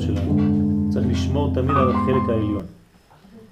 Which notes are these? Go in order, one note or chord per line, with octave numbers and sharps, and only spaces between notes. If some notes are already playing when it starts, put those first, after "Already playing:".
Already playing: F2 D#3 G3 B3
G2 D3 G#3
F2 C3 G3
D#6
G#2 G3 B3 D6
C6
C6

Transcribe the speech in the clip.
שלנו. צריך לשמור תמיד על החלק העליון.